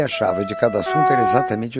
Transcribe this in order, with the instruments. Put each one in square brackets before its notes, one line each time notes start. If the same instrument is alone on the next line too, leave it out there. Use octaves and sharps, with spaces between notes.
[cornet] E5
F#4